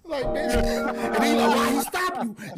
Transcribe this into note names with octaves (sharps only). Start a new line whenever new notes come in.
A#2 G3 D#5
A#2 G3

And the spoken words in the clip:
Like bitch, and he like, why he stopped